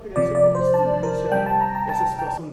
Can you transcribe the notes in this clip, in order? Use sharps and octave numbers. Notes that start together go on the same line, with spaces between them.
C3 F3 D5
D5
C5
A5
A#4
C3 G3 G5
A5
A#5
A#5
A5
G5